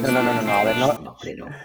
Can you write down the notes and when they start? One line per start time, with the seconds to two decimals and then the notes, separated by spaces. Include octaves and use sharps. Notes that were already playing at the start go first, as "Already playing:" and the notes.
Already playing: A#2 A3
0.09 D4
0.47 C4
0.67 D4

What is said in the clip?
No, no, no, no, A ver, no. no,